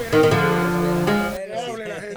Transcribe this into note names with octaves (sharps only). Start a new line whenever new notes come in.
D#3
D#3
D3 F3
F3 G#3